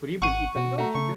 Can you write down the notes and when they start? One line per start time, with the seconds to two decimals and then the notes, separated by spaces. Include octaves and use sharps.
0.22 G#1 F#5 C#6 D#7
0.56 B2 F#4
0.78 A3 F#4 A#5
0.95 C#3 C#6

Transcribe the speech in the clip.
прибыль, и тогда у тебя